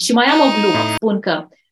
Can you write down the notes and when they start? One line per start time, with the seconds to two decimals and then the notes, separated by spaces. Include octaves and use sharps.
0.29 D#4
0.74 A2